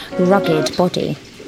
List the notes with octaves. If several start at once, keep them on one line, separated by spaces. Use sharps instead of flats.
B2 F#3 B3 C#4 F#4
F4
D#4